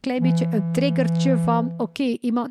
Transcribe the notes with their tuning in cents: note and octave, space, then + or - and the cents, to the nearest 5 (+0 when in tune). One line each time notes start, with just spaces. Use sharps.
E3 +25